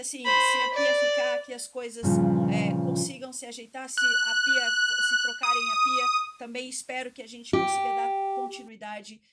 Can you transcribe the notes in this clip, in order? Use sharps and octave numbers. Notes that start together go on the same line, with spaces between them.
C5 B5
D5
G2 A#2 C#3 E3 F3
F#6
D#6
G4